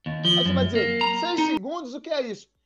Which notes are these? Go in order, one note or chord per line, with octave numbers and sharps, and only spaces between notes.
D#2
F3
F#2
A#3
A#5
D#4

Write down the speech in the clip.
Aí você vai dizer, seis segundos, o que é isso?